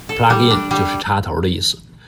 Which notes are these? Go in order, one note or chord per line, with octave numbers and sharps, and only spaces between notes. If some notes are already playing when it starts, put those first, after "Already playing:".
A4
G3
D4
G3